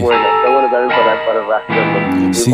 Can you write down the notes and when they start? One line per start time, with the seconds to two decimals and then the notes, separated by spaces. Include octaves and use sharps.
0.11 G4 A4 G#5 A#5
0.47 G#5
0.89 A#4 D#5 F#5 G5 A5 B5
1.69 A#2 E3 G#3 B3 E4 G4
2.05 F#2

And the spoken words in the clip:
bueno, está bueno también para, para rastrearlo. Estuvimos Sí.